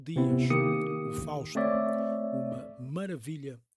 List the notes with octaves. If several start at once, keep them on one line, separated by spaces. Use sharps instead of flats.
C3 B3 C4 E4
D#3 A#3 G4 D#6 C#7
A3 C4 C#5 D5 E5